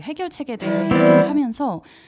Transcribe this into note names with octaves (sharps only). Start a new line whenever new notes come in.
E2 D#3 G3 E4
A2 E3 B3 C4 D5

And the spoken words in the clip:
해결책에 대해 얘기를 하면서